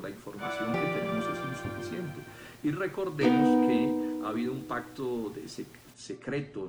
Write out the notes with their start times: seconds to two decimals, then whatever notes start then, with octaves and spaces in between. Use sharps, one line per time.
0.39 E4 D5 F#5 D6
0.74 D#3 F3 F4 G4 G5
1.65 G#2
3.21 B3 D#4 A#4